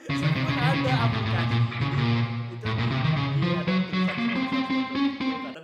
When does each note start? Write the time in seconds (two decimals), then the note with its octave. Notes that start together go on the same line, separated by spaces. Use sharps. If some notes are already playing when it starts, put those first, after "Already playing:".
0.10 C#3
0.23 D#3
0.36 C3
0.48 C#3
0.61 D#3
0.74 C#3
0.87 C3
0.99 A#2
1.12 A2
1.25 A2
1.38 A#2
1.51 A#2
1.81 C#3
1.98 A#2
2.66 A2
2.78 A#2
2.91 C3
3.04 D#3
3.17 C#3
3.43 F3
3.68 F#3
3.93 F#3
4.19 A#3
4.36 C4
4.53 C4
4.70 C4
4.95 C#4
5.21 C4